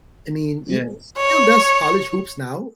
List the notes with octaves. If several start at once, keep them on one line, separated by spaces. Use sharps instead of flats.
C#5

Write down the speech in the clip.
I mean, he still does college hoops now.